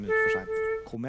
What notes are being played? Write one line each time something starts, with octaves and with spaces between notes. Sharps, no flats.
A4
A4